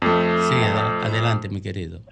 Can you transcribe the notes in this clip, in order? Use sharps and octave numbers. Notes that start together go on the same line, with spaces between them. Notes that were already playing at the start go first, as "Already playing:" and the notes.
F2 A3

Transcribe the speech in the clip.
Sí, adel- adelante, mi querido.